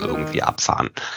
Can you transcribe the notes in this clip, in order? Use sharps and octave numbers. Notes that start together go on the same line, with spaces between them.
G#3
B3
D#3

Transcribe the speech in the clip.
irgendwie abfahren.